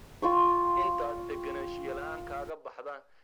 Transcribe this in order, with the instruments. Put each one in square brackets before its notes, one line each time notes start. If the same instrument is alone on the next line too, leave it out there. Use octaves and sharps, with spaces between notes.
[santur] F4 G5 C#6